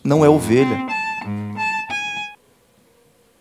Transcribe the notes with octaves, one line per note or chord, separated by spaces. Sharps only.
F2
C4
A5
G#2
A5
G#5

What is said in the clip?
não é ovelha.